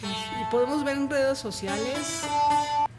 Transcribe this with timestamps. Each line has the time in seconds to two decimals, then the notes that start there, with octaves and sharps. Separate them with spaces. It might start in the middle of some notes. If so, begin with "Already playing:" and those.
0.03 A3
1.67 C#4
1.94 E4
2.23 D4
2.50 D4